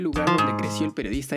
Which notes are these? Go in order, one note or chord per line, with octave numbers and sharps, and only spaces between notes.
F2
F3
G#2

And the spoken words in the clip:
el lugar donde creció el periodista